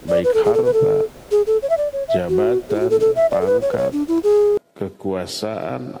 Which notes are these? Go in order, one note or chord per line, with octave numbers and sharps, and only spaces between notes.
D5
B4
A4
G#4
A4
B4
A4
G#4
A4
C#5
E5
D5
C#5
E5
F#4
G#4
E4
F#4
A4
A4
E5
D5
A4
B4
C#5
B4
C#5
D4
E4
G#4